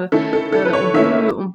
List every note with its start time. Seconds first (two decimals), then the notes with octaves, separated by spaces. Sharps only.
0.12 D#3 A3 C#4 E4 A4
0.33 A4
0.52 A4
0.65 B4
0.73 C#5
0.94 D#3 A3 C#4 E4 E5